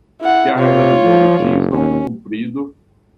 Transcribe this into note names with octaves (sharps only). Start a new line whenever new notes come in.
E4 F#5
C3 F4 C#5
F3
F#1
D#2 C#4